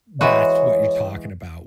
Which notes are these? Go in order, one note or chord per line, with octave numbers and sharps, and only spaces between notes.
E3 G#3 F#4 C#5